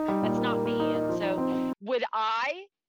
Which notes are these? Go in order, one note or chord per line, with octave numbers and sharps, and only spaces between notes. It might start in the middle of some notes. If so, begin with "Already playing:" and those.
Already playing: D#4
G3
A#2
A#3
A#3
A#3
D#4
D#4
F3
D#4
C4
C4